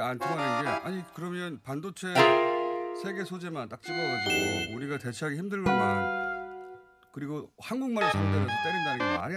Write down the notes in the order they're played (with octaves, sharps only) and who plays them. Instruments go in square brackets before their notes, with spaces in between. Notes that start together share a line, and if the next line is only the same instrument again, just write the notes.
[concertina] C#4 F4 F#4 C5 C#5
D4 D5 F5 A#5 D6 D#6
E4 G4 F5 G#5
[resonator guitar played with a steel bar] F4 G#4 A#4 E5 F5 G5
[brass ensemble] F4 [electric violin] F#5 C7
[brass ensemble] E2 A2 [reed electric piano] D#4 G4 [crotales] E7 G7
[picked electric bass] G3 [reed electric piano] F#4 F#5 [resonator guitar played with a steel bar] B4 [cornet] F5
[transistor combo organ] A4 D#5 G#5
G2
G#5
D4 C5